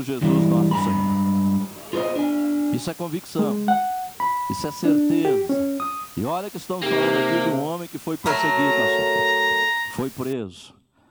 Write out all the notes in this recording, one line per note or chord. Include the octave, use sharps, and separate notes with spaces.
G2 E3 G3 G#3 E4
G2 G#3 G#5 A#5 B5
F4 G#4 B4 C5 D#5
D4 G#5
G#3
F#5
B5
D4
G4
C#4
D#6
C3 A#3 D#4 G4
F#3 A3 A#4 A#5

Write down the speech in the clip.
Jesus, nosso Senhor. Isso é convicção, isso é certeza. E olha que estamos falando aqui de um homem que foi perseguido na sua fé, foi preso,